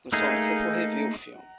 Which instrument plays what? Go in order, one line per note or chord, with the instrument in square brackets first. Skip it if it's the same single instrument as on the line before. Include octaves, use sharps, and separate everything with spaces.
[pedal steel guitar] A3 A#3 D#4 G#4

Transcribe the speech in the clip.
principalmente se você for rever o filme.